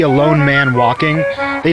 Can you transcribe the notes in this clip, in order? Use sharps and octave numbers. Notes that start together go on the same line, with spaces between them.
F#5
E4
C#4
F6
B4
D6
C#5
C#4